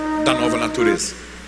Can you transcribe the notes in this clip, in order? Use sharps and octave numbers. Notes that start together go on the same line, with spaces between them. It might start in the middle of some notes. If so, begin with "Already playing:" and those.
Already playing: D#4
D#4
F4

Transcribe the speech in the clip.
da nova natureza.